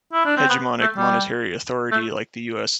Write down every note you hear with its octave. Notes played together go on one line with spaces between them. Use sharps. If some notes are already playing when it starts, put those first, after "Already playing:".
E4
D4
C4
B3
A3
G3
A3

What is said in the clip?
hegemonic monetary authority like the U.S.